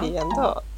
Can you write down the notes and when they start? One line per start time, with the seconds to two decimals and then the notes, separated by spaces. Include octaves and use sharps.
0.21 B5
0.30 A2 F3 A3 G#5 A#5